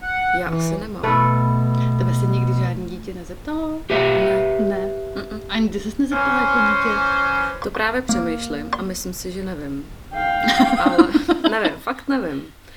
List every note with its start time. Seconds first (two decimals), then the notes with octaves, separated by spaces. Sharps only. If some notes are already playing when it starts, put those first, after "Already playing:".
0.02 F#5
0.46 E3
1.03 B2 A3 A4 B4
3.90 G4 B4 E5 F5
6.12 E3 C#4 C5
8.09 A#3
10.14 F5 G5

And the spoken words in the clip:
Já asi nemám. Tebe se nikdy žádný dítě nezeptalo? Ne. Ne. Mm-mm. Ani ty ses nezeptala jako dítě? To právě přemýšlím a myslím si, že nevím. Ale nevím, fakt nevím.